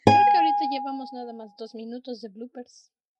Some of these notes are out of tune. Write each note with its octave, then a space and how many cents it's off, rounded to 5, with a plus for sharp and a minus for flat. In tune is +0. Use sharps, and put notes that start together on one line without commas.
G#5 -20